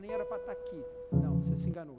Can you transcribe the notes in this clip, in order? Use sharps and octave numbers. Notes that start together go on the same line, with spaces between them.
B4
E2 C#3 F3